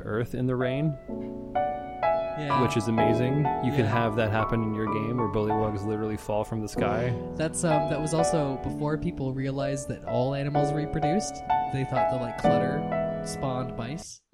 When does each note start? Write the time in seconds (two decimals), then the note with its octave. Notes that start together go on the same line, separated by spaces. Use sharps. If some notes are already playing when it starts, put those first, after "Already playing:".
Already playing: C#3 F#3 C#4
0.61 E5
1.08 B2 A3 C#4
1.55 D5 F#5
2.03 E5 G#5
2.50 B5 D6
2.98 E2 B2 G#3 D4 E5 G#5
3.45 F#5 A5
3.92 B5 D6
4.40 C#6 E6
4.87 D3 G#3 C#4 B5 D6
5.18 A5 C#6
5.50 F#5 A5
6.76 E2 B2 F#3 B3
7.71 E5 G#5
8.18 D5 F#5
8.66 D3 A3 D4
9.60 D5
10.07 E5
10.54 C#3 G#3 C#4 E4 D5 F#5
11.02 D5 F#5
11.50 F#5 A5
11.96 E5 G#5
12.44 G#2 E3 B3 D5 F#5
12.92 E5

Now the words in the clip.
earth in the rain, Yeah. which is amazing. You can have that happen in your game where bullywugs literally fall from the sky. That's um that was also before people realized that all animals reproduced. They thought that like clutter spawned mice